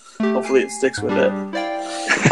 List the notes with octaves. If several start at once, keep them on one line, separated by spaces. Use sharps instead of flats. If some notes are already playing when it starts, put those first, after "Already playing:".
A3 G4
G#5 C7
G#2
G3 D4 G4 G#4
E4 C5 D5 F5 G5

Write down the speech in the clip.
hopefully it sticks with it.